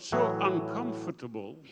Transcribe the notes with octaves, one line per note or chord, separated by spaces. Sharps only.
A2 E3 F#3